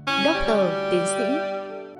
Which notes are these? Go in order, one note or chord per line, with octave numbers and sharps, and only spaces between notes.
C#4
G3